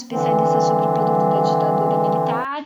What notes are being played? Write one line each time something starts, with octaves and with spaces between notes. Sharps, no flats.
D3 E3 C4